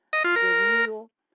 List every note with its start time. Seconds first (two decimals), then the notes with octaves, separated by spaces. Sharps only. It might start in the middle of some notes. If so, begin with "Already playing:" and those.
0.13 D#5
0.24 F4
0.36 A#4